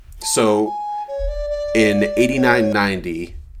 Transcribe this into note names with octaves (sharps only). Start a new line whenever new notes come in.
A5
G#5
C#5
D5
D5
C#5